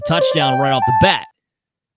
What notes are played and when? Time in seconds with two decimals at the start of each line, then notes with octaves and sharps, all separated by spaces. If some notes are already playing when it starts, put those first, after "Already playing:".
0.01 D5
0.11 D5
0.21 C5
0.32 D5
0.41 G5
0.82 A5